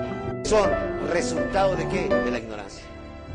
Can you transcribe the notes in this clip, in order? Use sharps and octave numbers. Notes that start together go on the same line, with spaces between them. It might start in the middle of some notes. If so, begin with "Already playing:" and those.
Already playing: B2 E5
G3
B2
C4
G2 D5
E5
F3 D5
G2
B3
C4 D5
D3
D2
G3
B3 D5